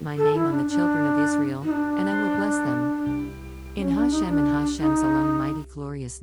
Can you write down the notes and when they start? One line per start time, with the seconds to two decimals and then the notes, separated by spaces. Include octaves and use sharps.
0.17 A4
0.34 E4
0.50 D4
0.68 D4
1.64 D#4
1.71 D4
3.77 C#4
3.94 D4
4.11 D#4
4.28 D4
4.79 D#4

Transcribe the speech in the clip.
my name on the children of Israel, and I will bless them. In Hashem and Hashem's alone mighty glorious